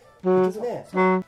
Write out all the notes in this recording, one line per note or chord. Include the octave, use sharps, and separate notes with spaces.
F#3
F#3